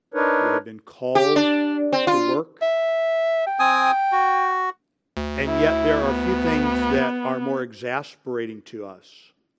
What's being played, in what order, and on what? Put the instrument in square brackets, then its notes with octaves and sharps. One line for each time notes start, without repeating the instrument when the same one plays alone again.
[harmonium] D4 D#4 A#4 B4 C#5
[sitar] G4
D4
C4
F4
[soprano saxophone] E5
G5
[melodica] C4 G#5 D#6
F#4
[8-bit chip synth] D2
[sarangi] E4
B3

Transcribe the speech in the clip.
We have been called to work. And yet, there are few things that are more exasperating to us